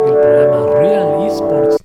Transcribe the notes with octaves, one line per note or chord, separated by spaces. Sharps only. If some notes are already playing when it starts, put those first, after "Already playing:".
Already playing: F#3 A3 F#5
D4
F#2
A3
G2
G3
E3
G2 F#5
G2
G3
A2 E5
B3